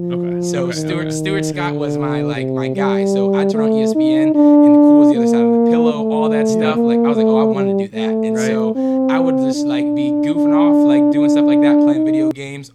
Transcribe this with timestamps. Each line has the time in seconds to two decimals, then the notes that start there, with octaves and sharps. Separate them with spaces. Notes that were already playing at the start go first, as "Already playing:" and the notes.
Already playing: F3
0.74 D#3
1.54 D3
2.35 C3
2.75 G3
3.54 A3
3.95 D#4
4.35 D4
5.15 A#3
5.94 A3
6.74 A#3
7.15 A3
7.54 G3
7.95 A3
8.75 C4
9.54 D4
10.35 D4
11.14 D4
11.95 D#4